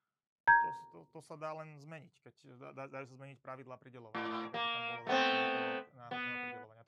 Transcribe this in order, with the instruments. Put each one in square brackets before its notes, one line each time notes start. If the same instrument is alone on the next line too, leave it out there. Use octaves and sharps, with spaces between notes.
[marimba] A#5 G6 G#6
[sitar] A2
A#3
A3 B3 C4
B3